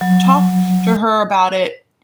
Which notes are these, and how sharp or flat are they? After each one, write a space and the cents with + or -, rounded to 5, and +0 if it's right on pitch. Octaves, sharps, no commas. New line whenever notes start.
F#3 -15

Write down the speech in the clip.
talk to her about it